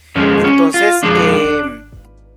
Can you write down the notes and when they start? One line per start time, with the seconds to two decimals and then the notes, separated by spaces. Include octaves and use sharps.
0.15 F2 F3 G#3 C#4
0.44 C#4
0.74 F4
1.03 F2 F3 G#3 D4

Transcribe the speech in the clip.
Entonces, em,